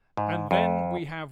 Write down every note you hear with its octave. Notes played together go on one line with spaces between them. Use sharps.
G#2
F2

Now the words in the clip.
and then we have